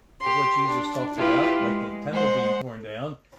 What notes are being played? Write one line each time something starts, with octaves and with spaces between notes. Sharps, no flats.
G4 C6
D4
E4 F4 G4 B4
G#3
G#3 C5 F#5